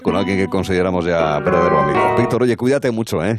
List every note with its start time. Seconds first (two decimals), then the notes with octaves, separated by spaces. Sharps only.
0.08 B3 B5
1.20 G3 F#4 A#4
1.47 F#3 G4 C6
1.95 A2 F#4 A#4 D#5 E5